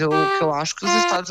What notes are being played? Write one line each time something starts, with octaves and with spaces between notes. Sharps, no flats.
G4
F4